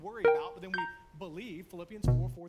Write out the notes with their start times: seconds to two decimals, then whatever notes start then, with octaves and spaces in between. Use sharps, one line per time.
0.25 A#4 G5
0.74 A#5 G6
2.04 G1 B2